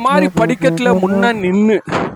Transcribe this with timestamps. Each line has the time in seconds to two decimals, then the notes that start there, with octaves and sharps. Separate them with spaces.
0.10 F#3
0.34 E3
0.60 E3
0.83 F#3
1.02 F#3
1.08 G3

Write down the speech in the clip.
மாதிரி படிக்கட்டில் முன்ன நின்று